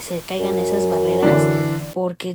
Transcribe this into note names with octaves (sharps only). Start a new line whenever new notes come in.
F#2
D3 E3 D4